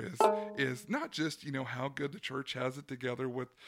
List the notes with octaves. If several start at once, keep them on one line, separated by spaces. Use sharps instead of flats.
G#3 A4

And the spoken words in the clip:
is is not just you know how good the church has it together with